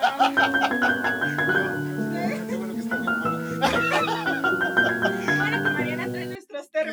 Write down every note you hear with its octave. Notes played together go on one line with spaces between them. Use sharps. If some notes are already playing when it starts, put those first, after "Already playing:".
C#4
G6
C#4
G6
B3 G#6
F#6
G6
B3
G#6
D3 G6
G#6
F#3 F#6
G6
D3
A3
A3
A3
A#3
F#6
A#3
F6
E3 E6
E3
E3 F6
E3
C#4 F#6
F6
F#3
G6
A#2 G6
G#6
G3 G6
D3 G#6
F#6
G3 G6
G6
B2
B2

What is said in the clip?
Ah. Yo, así, qué bueno que está mi hermana. Qué bueno que Mariana trae nuestros termos.